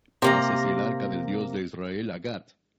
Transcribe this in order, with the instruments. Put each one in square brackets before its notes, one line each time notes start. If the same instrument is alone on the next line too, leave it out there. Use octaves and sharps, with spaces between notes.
[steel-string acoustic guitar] C3 A#3 A#5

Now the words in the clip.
Pásese el arca del Dios de Israel a Gat.